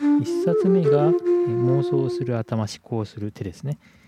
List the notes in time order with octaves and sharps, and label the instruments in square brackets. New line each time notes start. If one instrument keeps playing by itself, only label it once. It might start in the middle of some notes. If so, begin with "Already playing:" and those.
[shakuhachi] D4
F4
G4
A4
F4
G4
A4
F4
F4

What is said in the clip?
1冊目が、えー妄想する頭思考する手ですね。